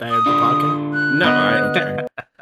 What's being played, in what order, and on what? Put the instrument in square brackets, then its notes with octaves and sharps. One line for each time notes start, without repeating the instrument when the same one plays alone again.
[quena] D#6
[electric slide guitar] D3 D4 F4
[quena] F#6
[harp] B3 D#5